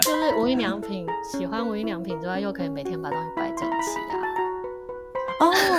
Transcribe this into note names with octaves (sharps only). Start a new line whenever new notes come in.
C5 C6
B5
A#5
E4 B5
E4
A4
G#4 A#5
C#4
B4
E4
A#4
C#4
C#4
F#4
B4 A#5
E4 B5
C6
E4 B5
A#5
B5
G#4
B5
F#4 A#5
A5
F#4 A#5
B4
B4
C5 B5
C6
D#4 B5
A5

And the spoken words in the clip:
就是无印良品，喜欢无印良品之外，又可以每天把东西摆整齐啊。哦，